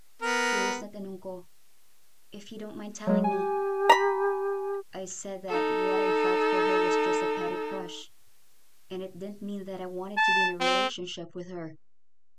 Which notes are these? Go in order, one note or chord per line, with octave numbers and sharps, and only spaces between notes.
B3 A#4
F#3 G#3
G4 G#5
A#5 B5
D#4 A4
A5
C4